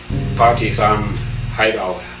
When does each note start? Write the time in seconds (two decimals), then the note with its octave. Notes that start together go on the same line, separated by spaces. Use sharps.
0.10 D#1 G2 C#3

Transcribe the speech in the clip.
partisan hideout